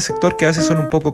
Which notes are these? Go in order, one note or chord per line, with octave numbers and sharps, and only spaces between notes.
A4
D#4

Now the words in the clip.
sector que a veces son un poco